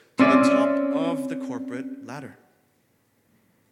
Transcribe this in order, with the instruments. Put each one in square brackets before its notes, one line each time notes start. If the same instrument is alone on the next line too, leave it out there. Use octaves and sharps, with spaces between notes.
[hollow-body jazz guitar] C4 C#4 D5 E5